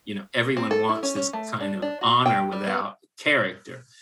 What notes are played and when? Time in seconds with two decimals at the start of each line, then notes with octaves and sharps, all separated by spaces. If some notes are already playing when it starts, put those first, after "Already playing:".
0.57 C4
0.71 A4
0.89 E4
1.03 C#4
1.16 C#4
1.33 A3
1.61 D4
1.82 D4
2.01 F#4
2.26 G5
2.52 G3
2.67 B3